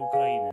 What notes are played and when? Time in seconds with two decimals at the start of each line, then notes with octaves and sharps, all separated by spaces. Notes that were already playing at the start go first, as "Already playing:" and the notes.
Already playing: B4 D5 F5 G#5
0.13 G#4 F5